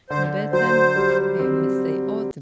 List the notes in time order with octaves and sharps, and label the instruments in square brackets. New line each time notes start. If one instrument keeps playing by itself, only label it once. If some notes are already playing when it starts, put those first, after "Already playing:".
[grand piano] D3 [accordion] C5
[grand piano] F#3 [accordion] C5
[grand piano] G3
C4